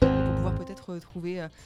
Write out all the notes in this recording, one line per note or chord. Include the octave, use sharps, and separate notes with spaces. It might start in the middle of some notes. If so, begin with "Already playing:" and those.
G#1 E2 C4